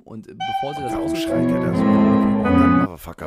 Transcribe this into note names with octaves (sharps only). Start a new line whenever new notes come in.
G5
E4
B2 F3 C#5
A2 G#3 A#3 C4
F2 F3 B3 C#4